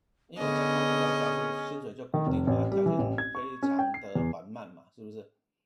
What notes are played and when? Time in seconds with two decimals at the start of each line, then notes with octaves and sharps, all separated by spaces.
0.39 D3 B3 C#4 G#4 D#5
2.14 D#3
2.27 F1
2.47 A1
2.71 G3
2.86 E3
2.99 A1
3.18 G#6
3.35 C#6
3.63 C#4
3.79 G5
3.94 C7
4.15 E2